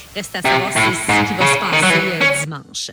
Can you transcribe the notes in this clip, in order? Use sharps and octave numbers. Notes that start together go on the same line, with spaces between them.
C3
A2
G#2
C#3
D#3
F#3
E3
C#4